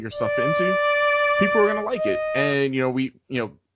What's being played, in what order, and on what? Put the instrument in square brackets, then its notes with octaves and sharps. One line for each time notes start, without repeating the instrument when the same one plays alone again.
[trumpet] D5
D#5